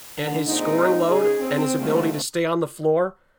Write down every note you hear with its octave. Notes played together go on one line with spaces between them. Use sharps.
D3
A#2 G#3 C4 D#4
C#3 G#4
C4
A#2 D3 D#3 G3 A3 A#3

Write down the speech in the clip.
and his scoring load and his ability to stay on the floor.